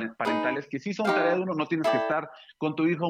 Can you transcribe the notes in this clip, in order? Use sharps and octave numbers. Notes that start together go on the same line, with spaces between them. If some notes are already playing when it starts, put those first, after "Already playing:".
D#4 G#4 B4
D#4 G4 C5 F5
E4 A4 D5 G5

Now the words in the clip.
parentales que sí son tarea de uno, no tienes que estar con tu hijo a